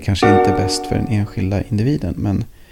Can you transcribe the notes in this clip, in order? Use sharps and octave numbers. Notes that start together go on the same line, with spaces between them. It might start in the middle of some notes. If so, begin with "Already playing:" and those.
D4 F#4 A#4 F#5